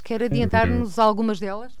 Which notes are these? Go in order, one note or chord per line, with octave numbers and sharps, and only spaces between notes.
C#3
F#2
F#2
F2